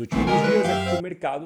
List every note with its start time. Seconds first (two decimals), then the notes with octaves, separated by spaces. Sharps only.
0.12 A#1 E3 A3 C4 E4
0.27 D3 G#3 G4 A#4 D#5 G#5
0.44 E3 G#3 A3 B4
0.64 F#2 G4 E5 F5
0.86 C4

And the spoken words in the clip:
últimos dias é porque o mercado